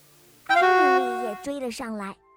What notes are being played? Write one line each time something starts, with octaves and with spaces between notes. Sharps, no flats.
G5
F5
F#4